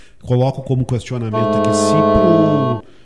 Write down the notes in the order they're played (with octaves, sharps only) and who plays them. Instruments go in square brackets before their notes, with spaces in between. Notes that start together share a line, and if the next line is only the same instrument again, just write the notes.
[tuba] G#2 [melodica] A3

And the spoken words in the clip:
coloco como questionamento aqui, se pro,